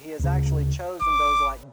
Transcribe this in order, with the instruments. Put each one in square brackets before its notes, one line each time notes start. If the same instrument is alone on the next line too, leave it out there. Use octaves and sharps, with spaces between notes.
[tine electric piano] D2 C#3
[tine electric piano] G#1 [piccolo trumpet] D6